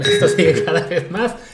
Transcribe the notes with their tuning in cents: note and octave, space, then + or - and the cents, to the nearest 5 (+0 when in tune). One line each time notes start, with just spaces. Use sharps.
G#4 -15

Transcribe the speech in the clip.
Esto sigue cada vez más.